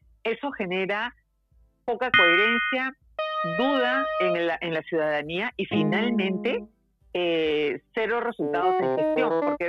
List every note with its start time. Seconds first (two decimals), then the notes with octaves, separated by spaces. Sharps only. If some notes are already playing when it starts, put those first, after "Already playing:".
2.14 D#6 F#6 A#6 C7 D#7 G7
3.19 D#5
5.71 G#3 F4
8.41 D3
8.62 F#4
8.82 C3
8.97 D#4
9.16 D#3
9.30 E3
9.41 D4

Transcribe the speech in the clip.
Eso genera poca coherencia, duda en la, en la ciudadanía y finalmente eh, cero resultados en gestión, porque